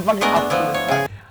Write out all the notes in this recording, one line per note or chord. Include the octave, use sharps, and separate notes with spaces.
G#3 A3 B3 D4 A#4 D#5
D4
F3 B3 E4
C#5
C#3 G#4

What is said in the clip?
fucking optimist side.